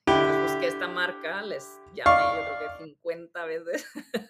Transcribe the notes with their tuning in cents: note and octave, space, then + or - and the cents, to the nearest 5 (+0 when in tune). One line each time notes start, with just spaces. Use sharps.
D3 +0 E4 +0 G4 +0
D5 -5 F5 +0 C#6 -15